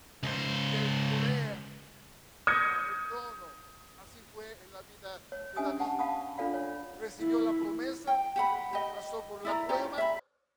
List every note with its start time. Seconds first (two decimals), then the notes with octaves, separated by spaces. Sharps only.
0.23 C#2 C5
2.47 D#6 G6 G#6 A#6 C#7
5.32 C#5
5.57 C#4 D4 G4 E5 G#5 D#6
5.80 F#5 A5 C#6
5.99 F5 F#5 A5 B5 C#6 D#6
6.37 D4 F4 A4 D5 F5 B5
6.54 C#5
7.21 E4
8.07 G5
8.36 G4 F#5 B5
8.73 G4 D#5
9.45 E4 D5 A#5
9.69 C#4 F4 G4 D5
9.98 E5 B5